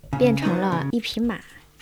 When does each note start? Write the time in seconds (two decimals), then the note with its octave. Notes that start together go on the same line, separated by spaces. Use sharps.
0.13 C#3
0.42 F#3 B3 D#4
0.72 C#3